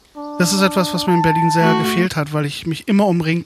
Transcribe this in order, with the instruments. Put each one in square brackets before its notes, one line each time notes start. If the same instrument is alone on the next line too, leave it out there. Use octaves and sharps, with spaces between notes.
[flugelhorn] D4
A5
[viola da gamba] A3 F#4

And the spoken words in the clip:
Das ist etwas, was mir in Berlin sehr gefehlt hat, weil ich mich immer umringt